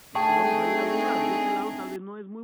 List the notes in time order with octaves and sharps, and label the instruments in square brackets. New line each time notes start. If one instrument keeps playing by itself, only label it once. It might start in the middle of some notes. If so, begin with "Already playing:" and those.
[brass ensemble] A3 [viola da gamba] C4 D4 D#4 [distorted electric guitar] G#4 [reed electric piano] G5 A5 C#6